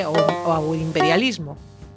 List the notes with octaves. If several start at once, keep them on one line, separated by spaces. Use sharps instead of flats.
G#3 D5
F3
F#4